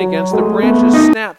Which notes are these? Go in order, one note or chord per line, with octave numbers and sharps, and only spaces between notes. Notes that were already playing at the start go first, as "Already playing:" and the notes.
Already playing: F#3
G#3 A3
A3 B3
D#4